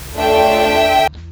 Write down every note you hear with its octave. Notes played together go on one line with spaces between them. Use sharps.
A3 D4 F4 A4 E5 G5